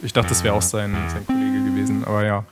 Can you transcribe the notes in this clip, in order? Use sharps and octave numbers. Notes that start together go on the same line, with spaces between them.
F2
E2
C4